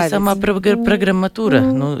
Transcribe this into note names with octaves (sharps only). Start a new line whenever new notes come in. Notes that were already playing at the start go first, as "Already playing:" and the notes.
G3
A#3
C4